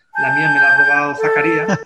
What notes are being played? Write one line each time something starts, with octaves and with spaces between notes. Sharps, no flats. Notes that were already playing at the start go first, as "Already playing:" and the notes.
G#5 A5 G6
A4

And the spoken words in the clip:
la mía me la ha robado Zacarías.